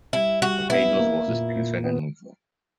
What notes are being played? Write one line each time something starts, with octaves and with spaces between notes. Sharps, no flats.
G3 E4
G3 F#4
B3 E4
A#3
A#2
A#2
B3